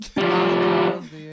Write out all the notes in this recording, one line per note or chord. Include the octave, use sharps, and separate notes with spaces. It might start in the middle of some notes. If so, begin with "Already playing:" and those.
F3 G3